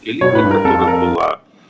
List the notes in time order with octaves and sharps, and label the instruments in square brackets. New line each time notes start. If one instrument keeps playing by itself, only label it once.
[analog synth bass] B2 [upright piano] C#5
[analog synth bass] A2 [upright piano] B4
[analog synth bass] G2
[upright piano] A#4
[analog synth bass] F2 [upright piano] A4
[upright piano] A4
A#4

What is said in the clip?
элиты, которая была